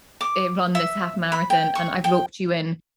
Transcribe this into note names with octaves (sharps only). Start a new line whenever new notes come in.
D6
E5
B5
G5
C#6
G5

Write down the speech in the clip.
uh, run this half marathon, and I've roped you in